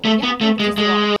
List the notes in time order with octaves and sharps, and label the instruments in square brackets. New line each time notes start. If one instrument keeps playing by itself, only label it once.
[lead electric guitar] A3
B3
A3
G#3
G#3